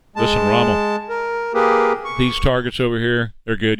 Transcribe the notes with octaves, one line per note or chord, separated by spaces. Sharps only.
G#3 A5
A#4
A#3 G4 G#4 A#4 B4
C#6